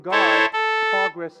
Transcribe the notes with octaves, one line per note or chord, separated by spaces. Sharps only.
E4 A4 C5 C#5
A4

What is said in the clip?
God, progress